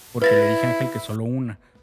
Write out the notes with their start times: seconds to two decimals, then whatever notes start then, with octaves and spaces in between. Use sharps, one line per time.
0.22 E4 B4 A6 A#6